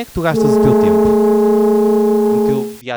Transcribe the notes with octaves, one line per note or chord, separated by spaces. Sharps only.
A3 G#4